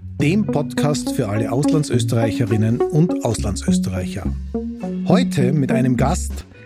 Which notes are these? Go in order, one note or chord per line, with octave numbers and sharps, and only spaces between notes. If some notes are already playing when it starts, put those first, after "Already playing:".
Already playing: F#2
C#3
B3
B3
C#4
C#4
C#4
A#2
C#4
F#4
F#4
C#4
C#2
F#3
F#3
C#2
A#3
F#3
F#3
F#3
A#3
C#2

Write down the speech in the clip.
dem Podcast für alle Auslandsösterreicherinnen und Auslandsösterreicher. Heute mit einem Gast,